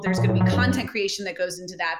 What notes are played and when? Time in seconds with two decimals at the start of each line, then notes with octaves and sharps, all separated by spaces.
0.06 F#3
0.18 A#2
0.29 A2
0.41 F#3
0.52 G2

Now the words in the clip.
There's going to be content creation that goes into that.